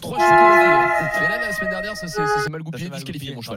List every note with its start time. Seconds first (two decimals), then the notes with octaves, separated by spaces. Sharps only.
0.16 F4 E5 G#5
0.91 D#5
2.13 G#4 F#6